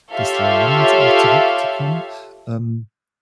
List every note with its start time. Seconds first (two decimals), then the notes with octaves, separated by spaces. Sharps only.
0.13 F4 G4 A4 C#5 E5 F5